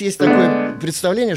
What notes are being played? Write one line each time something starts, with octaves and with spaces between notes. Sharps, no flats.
D3 G#3 A3 B3 D4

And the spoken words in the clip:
есть такое представление,